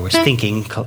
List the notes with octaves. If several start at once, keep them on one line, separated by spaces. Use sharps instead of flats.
E4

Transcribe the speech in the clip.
was thinking